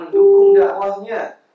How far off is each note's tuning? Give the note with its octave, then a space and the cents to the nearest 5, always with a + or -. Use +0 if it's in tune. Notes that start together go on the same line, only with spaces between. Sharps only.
G4 +20